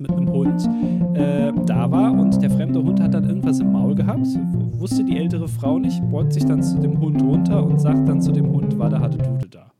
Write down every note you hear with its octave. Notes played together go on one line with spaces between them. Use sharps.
F3
F3
D4
A#3
F3
F3
D4
A#3
F3
C3
C4
G3
C3
C3
C4
G3
C3
C3
C4
G3
C3
A#2
C4
F3
A#2
A#2
C4
F3
A#2
A#2
C4
F3
A#2
D3
C4
F3
D3
D3
C4
F3
D3
D3
C4
F3
D3
C3
G#3
D#3
C3
C3